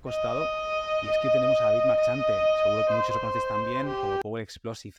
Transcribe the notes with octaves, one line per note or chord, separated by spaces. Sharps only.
D#5
D#5
C5
G4